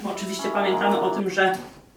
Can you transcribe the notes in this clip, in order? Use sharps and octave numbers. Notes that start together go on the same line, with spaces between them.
E4
C#4 E4
A#3 D4 G#4
G#3 A#3 A#4 D5
F#4